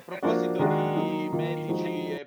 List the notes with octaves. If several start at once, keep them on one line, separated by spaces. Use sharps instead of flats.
F3 A#3 D4 F#4
D#3 G#3 D4 F#4
F#3 A#3 D#4
D#3 A#3 F4
F3 G#3 D#4 F#4